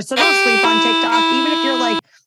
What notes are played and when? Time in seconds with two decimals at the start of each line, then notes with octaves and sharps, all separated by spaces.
0.16 G4
0.64 E4
1.11 E4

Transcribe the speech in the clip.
So don't sleep on TikTok. Even if you're like,